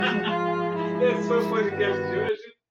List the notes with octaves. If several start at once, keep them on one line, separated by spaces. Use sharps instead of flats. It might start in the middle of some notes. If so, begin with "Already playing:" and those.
Already playing: G#2 F3 G#3 F#4
F4
E4
G2 D#3 G3 B3 F#4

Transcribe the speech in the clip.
Esse foi o podcast de hoje.